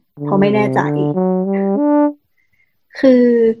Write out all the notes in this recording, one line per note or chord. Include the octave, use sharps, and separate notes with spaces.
D3
C3
D3
F#3
G3
D4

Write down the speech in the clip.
เพราะไม่แน่ใจคือ